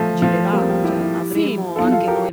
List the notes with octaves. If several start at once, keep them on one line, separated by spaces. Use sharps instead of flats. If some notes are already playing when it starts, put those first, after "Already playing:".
Already playing: F3 A3
F3 A3
G3 A#3
C4
G3 A#3
E4 G4
E4 G4
F4 A4
F4 A4
G4 A#4